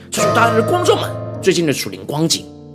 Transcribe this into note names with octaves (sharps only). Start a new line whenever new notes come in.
A1 A3 C5 D#5